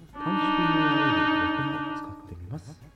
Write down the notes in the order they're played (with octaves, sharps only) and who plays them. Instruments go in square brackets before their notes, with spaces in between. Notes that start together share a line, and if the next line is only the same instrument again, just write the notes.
[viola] D4 D#4